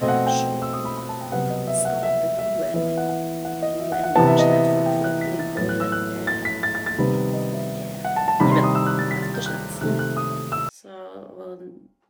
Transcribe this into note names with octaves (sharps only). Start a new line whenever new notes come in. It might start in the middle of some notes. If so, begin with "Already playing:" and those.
Already playing: B2 A3 C4 D#5
F#5
G5
E6
D#6
B5
B5
A5
G5
C3 F#3 B3 F#5
D#5
E5
F#5
E5
E5
E3 B3 E5
E5
F#5
F#5
F#5
D#5
E5
F#5
F#5
C3 E3 B3 A5
E5
D#5
E5
G5
F#6
B6
A6
A2 F#3 B3 A6
F#6
E6
F#6
A6
B6
A6
A6
A6
C3 D#3 G3 B3 B5
D#5
E5
F#5
A5
A5
C3 D#3 G3 B5
C6
D#6
E6
F#6
A6
B6
A6
G6
F#6
C3 D#3 A3 F#6
F#6
D#6
E6